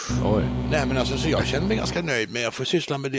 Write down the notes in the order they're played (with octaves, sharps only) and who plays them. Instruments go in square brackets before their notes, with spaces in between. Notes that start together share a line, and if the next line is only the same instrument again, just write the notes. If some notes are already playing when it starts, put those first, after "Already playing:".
[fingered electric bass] C2 B2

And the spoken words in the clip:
Oj. Nej men alltså så jag känner mig ganska nöjd med jag får syssla med det